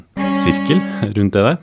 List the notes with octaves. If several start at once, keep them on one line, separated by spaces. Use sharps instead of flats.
G3 C#4